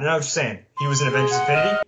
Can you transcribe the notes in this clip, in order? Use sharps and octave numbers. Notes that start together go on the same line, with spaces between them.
C6
G#4
F#5
D#5 F6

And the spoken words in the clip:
And I'm just saying, he was in Avengers Infinity.